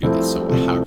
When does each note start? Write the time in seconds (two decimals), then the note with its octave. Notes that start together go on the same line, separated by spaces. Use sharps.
0.03 C2 C3 F3 A3 C4 E4
0.48 C2 C3 F3 A3